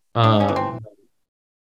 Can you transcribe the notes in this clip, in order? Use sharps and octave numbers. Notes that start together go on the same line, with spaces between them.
A3 D4
C#4
E3
C4